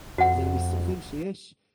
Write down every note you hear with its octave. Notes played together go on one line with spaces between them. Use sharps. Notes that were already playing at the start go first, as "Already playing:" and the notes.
F2 F#4 F#5